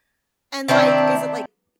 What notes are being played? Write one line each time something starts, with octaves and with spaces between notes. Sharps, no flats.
D#3 C4 D4 E4